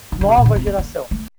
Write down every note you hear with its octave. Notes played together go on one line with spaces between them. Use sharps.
D#3
D3
C3
A#2
D3
C4
A#3
A#3
A3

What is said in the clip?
nova geração.